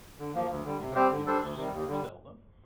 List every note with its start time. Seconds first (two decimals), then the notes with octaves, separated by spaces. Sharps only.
0.19 D3
0.35 F3 A#3
0.50 D2
0.64 D3 G3
0.81 C3
0.95 G3 C4 G4 C5
1.11 D3
1.26 G3 D4 A4 C5
1.42 D2
1.56 C3 D#3 G3
1.72 D#2
1.87 D3 G3